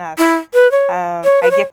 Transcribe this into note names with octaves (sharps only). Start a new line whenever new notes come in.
E4
B4
C#5
C#5
B4
C#5